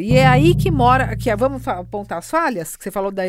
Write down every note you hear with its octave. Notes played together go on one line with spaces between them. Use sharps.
A#1 D3 D#3 G3